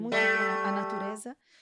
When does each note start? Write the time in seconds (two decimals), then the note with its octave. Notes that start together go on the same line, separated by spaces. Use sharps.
0.12 G3 A3